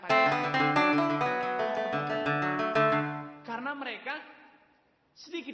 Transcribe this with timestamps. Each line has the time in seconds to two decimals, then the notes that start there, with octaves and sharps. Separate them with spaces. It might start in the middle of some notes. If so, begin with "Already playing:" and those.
0.09 A3 C4
0.26 D3
0.32 B3
0.43 D3
0.54 C4
0.60 D3
0.76 F#3 D4
0.93 D3
0.98 E4
1.10 D3
1.21 F#3 B3
1.43 F#3
1.59 A3
1.77 A3
1.93 D3
2.10 A3
2.26 D3
2.42 F#3
2.59 A3
2.75 D3 A3
2.92 D3